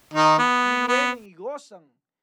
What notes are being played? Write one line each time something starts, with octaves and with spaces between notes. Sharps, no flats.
D#3 D#4
B3
B3